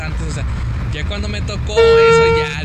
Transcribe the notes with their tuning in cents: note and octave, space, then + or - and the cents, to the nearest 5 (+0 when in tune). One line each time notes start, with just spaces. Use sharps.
A#4 -30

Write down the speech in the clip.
antes, o sea, ya cuando me tocó eso, ya